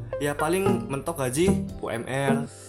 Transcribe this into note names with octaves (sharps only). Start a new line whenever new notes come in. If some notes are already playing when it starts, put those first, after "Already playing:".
Already playing: A#2
C5
A#4
A#2 G3 A#3 G#4
F2 D#3 G3
D#3 A#3 G#4